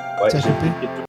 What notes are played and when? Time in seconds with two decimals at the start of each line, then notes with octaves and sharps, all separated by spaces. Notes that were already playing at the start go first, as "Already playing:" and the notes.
Already playing: C3 F5 G5
0.17 F5
0.43 F2 C3 F3 A3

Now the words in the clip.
Ouais, j'ai une petite question.